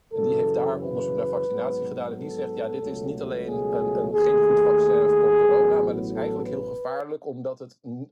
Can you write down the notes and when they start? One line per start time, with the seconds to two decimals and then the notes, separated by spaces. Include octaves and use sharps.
0.14 F#2 C#3 E3 A4
0.80 B4
1.47 G#2 F#3 B3
2.14 A4
2.80 C#2 B2 F#3 A3
3.47 G#4
4.13 D#2 D#3 A3 G#4
5.47 A1 A2 F#3 B3
6.13 A4
6.46 B4